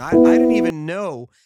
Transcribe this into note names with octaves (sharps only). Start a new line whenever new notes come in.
B3 E4